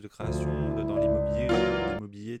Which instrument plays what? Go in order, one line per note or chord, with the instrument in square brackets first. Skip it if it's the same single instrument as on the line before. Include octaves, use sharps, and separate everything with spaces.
[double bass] D2 [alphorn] F3
[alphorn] E4
[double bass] C#2 [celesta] D5
[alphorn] E3 [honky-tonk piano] F#3 A#3 F4